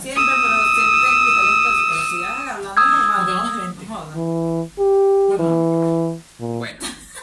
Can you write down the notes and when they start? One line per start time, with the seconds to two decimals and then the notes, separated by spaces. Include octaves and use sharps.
0.16 D#6 E6
2.77 D#6 E6 G#6
4.15 E3
4.79 G4
5.39 E3
6.40 A#2